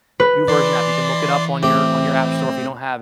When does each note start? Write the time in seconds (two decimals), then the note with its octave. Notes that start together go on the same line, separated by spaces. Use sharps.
0.20 B4
0.48 E3 D5 C6
1.63 A2 C4 G4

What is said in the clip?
YouVersion app. You can look it up on your, on your app store if you don't have